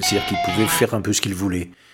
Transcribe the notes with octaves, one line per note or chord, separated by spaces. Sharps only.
F4 F#5
F5
C#3
E3 B3